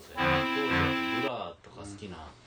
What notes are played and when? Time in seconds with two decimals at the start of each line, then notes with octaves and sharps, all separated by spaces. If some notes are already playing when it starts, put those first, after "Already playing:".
0.16 E2 D3 F3 C4 E4
0.67 F2 D3 F3